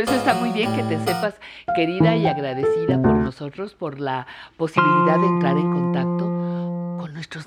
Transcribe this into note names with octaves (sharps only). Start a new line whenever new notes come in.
G#2 B3 C#4 F4 C5 D6
F3 F#3 F#4
A2 G3
F3 A#4 F#5 D6
F5
E3
G5
A4
C3
D2
F3 C6 F6